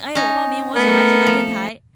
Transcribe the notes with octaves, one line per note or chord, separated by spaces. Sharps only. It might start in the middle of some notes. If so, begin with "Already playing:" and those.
C#4 D#4
A3 B3 A4 A#4
F3